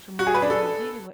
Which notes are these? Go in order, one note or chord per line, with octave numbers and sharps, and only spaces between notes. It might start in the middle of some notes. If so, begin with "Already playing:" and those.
F#4
G#4
B4
D4
A4